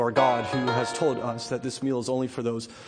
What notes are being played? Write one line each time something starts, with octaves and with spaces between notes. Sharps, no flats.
G#3 E4 C#5 E5 F#5
G#4
F4 A#4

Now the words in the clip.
our God who has told us that this meal is only for those